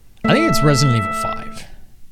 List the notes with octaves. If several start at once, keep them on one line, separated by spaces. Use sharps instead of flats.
A3 E5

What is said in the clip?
I think it's Resident Evil Five.